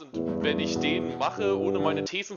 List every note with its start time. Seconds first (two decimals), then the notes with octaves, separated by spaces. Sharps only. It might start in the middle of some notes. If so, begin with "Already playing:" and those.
0.14 E2 A2
0.28 G2
0.41 G2
0.56 G2
0.76 B2
1.38 G2
1.79 D3